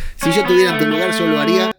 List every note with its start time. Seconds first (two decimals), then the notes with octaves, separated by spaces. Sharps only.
0.23 C#4
0.46 B3
0.69 A3
0.91 A3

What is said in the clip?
Si yo estuviera en tu lugar, yo lo haría.